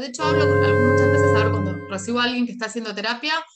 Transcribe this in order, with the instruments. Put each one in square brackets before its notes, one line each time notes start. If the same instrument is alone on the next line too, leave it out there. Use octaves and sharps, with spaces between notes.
[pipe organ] G2 E3 [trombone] C#3 [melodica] C5